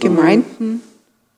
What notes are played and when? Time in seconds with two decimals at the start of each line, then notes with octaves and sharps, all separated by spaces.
0.02 A#2
0.08 A2
0.14 E3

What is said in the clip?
Gemeinden